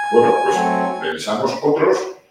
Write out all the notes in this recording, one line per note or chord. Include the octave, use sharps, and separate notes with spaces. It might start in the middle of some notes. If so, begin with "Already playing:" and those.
Already playing: G#5
F#3 A3 C4